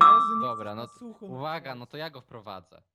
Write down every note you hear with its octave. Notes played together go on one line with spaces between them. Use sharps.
D6 E6